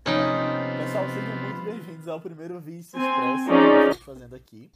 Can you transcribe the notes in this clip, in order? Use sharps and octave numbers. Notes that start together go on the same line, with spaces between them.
C3 F3 B3 C#4 D#4 G5
C4 G#5
F3 C#4 D#4 G#4 D5